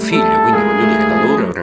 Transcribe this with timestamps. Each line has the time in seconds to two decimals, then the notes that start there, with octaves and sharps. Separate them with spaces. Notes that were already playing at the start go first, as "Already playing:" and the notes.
Already playing: G3 A3
0.11 G3 A3 A4
0.53 G#3 A#3 G#4
0.81 G3 A3
1.09 F3 G3
1.37 F#3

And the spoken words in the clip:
figlio, quindi voglio dire, la loro era